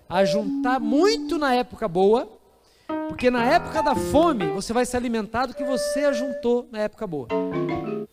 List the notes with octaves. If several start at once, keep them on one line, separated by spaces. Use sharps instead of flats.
D5
C#4
D4
D#4
D#7
E1
A5
F3
G4
D5
F#3 C#4 A4 E5 A#5 C6
D#3 C4 F4 D#5 C#6
E4 D5 F5 F#5 C#6
A3 G4 G#4